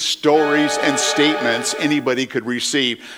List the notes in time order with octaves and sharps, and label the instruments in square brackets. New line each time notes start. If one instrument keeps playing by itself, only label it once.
[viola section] G4 A4 D5 D#5 F#5 G#5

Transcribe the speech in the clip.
stories and statements anybody could receive.